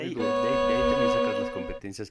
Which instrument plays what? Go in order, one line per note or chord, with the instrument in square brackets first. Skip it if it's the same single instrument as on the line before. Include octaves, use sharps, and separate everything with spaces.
[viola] B3 C#5